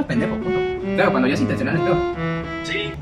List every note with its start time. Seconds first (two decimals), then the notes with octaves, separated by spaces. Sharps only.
0.15 A3
0.45 F#4
0.82 G3
1.34 G#2
1.75 F4
2.18 E3
2.47 E4